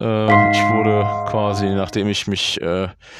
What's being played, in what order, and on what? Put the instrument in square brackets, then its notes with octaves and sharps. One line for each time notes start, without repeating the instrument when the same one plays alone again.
[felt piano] G#2 C6 [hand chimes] F5 B6 C7